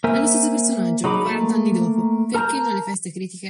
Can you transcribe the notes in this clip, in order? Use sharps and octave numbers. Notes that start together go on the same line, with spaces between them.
A#3 A#4 C5 E5 G#5
F#3 D#4 G#4 B5 D6
A3 A#3
A#4 A5 A#5 F6 G6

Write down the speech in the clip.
È lo stesso personaggio, 40 anni dopo. Perché non le fai queste critiche?